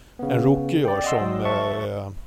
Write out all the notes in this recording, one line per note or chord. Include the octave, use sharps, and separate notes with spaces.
C#3 B3
D5 G5
D#5 F#5 C6 E6
F#3
E5 A5 C#6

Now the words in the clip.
en rookie gör som eh,